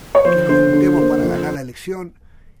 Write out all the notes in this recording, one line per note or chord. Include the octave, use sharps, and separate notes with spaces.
C#5
F3 C5
D3 C5
D3
A#3 C5
F2